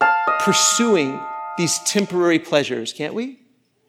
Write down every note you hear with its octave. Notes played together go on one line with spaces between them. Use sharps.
F5 A5
D#5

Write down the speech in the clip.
pursuing these temporary pleasures, can't we?